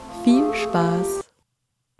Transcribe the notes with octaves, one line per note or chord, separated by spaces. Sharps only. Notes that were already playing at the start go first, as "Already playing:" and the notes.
Already playing: A3 C4
F3
A3 G4
G#4
C4 A4
G#4
F3 G4
A#2